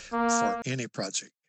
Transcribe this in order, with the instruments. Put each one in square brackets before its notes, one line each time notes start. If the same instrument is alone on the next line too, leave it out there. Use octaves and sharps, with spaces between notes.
[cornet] A#3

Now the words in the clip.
for any project